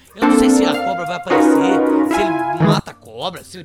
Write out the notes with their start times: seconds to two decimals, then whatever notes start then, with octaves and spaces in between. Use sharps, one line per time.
0.22 A#3 C4 D4 A4
0.74 F5
1.30 C#4 D#4 F4 F#4 A#4 B4
2.11 E4 F4 G#5
2.60 D#3 E3 G#3